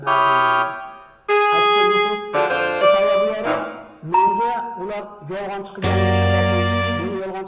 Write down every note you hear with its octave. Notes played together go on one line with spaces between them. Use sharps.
E4 G4 C#5 G5 D#6 F6
G#4
D3 F3 D4 F#4 D5
F2 D4 F4 C5
D5
A#2 E3 D#4
A#5
F#2 F#3 A#3 D5